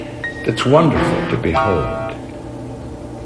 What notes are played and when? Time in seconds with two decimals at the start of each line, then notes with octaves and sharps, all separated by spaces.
0.24 A#6
0.95 B2 E3 F3
1.54 E5 G5 A#5 C#6 D#6 F6